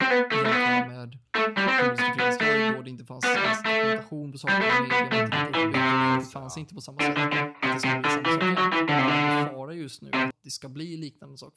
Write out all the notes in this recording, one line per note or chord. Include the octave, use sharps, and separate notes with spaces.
C4
B3
A3
A3
B3
A3
G3
C4
B3
B3
B3
A3
B3
G3
A3
A3
G3
A3
B3
B3
A3
D3
E3
C3
D3
D3
D3
C3
C3
D3
E3
F#3
F#3
E3
D3
C3
D3
C3